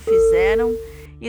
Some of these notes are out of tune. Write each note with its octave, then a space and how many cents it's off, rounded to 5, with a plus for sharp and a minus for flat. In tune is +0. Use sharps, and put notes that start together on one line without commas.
A4 +40